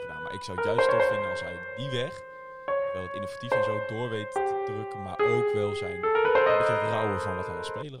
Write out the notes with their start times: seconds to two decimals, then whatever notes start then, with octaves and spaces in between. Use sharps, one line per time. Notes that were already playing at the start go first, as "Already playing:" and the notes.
Already playing: B4
0.58 A#4
0.78 C5
0.89 C#5
1.00 C5
2.68 C#5
3.52 C5
4.36 G4
5.19 G#4
6.03 A4
6.15 A#4
6.25 B4
6.35 C5
6.46 D#5